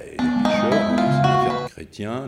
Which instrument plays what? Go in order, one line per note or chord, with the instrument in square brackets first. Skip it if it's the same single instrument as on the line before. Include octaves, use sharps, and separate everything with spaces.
[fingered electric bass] B3 [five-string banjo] D4
[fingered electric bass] G#3
[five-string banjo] D#4
[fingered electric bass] G#3
[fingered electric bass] G#3 [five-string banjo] E4
[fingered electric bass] B3
[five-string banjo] F4
[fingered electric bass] C#3
[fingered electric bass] A#3 [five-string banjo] F#4
[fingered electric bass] A#3
[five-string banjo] B4